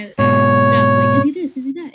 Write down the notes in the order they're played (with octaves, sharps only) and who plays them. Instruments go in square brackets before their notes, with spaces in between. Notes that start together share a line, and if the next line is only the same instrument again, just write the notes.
[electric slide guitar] G#2 B2 [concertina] C#5